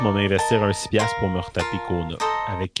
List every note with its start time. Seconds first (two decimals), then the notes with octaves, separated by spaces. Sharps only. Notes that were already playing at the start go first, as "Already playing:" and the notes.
Already playing: D#4 A#4 D5 A5
0.39 A#4 D#5 A5
0.99 A#4 F5 C6
1.59 F4 A#4 F5 A5
2.20 A4 C5 D#5 A#5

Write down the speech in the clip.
va investir un 6$ piastres pour me retaper Kona. Avec.